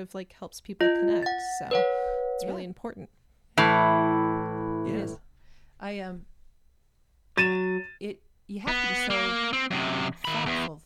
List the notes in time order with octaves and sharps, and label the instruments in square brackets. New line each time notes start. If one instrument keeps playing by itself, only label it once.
[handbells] F4 D#5
F#5 A6
B4 C#5 F#5
[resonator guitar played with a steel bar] A2 E3
[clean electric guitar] F#3 [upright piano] A6 D#7 E7
[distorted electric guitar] B3
A#3
C4
F#2 C3
D#3 B5
E2